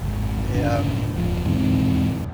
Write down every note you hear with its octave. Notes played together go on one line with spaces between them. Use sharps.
G#1
D1 G1 C#3 D4
D#1 F3
E1 G#2 E3 C4